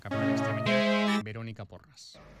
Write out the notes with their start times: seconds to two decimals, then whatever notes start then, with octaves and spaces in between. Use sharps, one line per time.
0.11 A2 C3 C#4 D#5
0.66 G#3 C5 E5
1.06 E4 G4 E6 A6 A#6